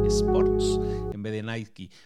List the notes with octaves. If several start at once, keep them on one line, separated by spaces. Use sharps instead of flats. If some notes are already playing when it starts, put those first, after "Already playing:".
Already playing: G#1 G#2 F3 G#3 F#4 G#4
F#4